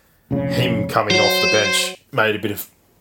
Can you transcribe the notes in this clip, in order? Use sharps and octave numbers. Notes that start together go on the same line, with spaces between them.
F1 A#1 C#3
F#3 C5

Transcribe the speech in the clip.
him coming off the bench made a bit of